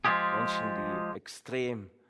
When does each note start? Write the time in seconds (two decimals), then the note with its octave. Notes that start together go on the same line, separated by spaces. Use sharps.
0.05 F3 G#3 F4 G4 G#4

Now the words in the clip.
Menschen, die extrem